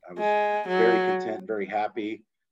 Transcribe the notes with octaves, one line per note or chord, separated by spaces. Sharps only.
G#3
F#3